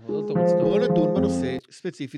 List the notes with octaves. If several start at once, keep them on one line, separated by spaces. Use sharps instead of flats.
G#3
F3
G#3
F3
F2